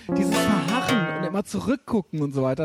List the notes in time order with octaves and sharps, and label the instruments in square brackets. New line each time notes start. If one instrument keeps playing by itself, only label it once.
[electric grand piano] F3 C#4
[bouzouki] A3 B3 A5
F#4
D#3